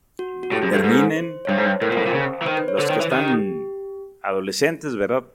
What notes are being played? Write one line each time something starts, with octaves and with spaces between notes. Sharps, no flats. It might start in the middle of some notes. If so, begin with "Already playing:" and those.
F#4
F#4
A2 G4
F#2 G#4
G2 A4
G#2 B4
C5
C#5
G2 C5
G#2
G2
A2 A#4
A#2
C5
A2
A#2 C5
C#3
E3
D#3 C5
B4
C#5
D3 C5
D#3
E3
D#3 G4
G4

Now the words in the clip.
terminen, uh, los que están adolescentes, ¿verdad?